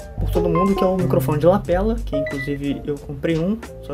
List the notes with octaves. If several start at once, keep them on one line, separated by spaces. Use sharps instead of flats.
G1
G#4
C6
F#4
C3
G1
D#5
B6